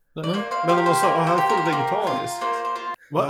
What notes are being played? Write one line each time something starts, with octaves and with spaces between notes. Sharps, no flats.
D5
A#3 C5
C5 F5
G4 C5 F5
A#4
C5
A#3 A#4
C5
G4
A#4
C5
A#4
A#3
F4
A#3 C5
C5
F4